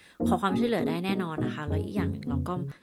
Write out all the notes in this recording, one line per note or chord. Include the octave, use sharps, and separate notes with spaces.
F2 F3 A#3 D#4
B2 A#3 C#4 G#4
B2 A#3 C#4 G#4
B2 G#3 B3 D#4 F#4
B2 G#3 B3 D#4 F#4
F#2 F3 G#3 C#4
F#2 F3 G#3 C#4
F2 C#3 F3 B3
C#3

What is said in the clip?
ขอความช่วยเหลือได้แน่นอนนะคะ แล้วอีกอย่างหนึ่งเราก็